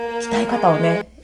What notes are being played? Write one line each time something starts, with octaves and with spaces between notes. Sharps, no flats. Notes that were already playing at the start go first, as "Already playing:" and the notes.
Already playing: A#3
G#3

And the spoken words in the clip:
鍛え方をね、